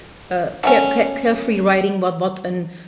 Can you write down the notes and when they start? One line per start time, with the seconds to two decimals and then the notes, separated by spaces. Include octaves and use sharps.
0.64 F#3 A3 C#4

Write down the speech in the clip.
uh, carefree writing, wat, wat een,